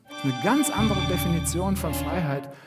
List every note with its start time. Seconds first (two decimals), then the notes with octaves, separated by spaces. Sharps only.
0.10 D4 G5 D6
0.78 D#1 C#3
1.79 C#4 D4 F4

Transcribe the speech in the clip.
Das ist eine ganz andere Definition von Freiheit,